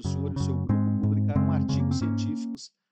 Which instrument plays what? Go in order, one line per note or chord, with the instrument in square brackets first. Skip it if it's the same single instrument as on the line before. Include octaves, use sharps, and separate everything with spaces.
[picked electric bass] F#2 C#3
F#2 C#3
G#2 G#3 C4
G#2
F#2 C#3 G#3 C4
F#2 C#3 G#3
A#3
C4
G#2 A#3 C#4